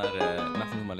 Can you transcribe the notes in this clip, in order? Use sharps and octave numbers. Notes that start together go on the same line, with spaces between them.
B4
G#4
B3
G#3
F#3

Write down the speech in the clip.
der eh, Nesten som en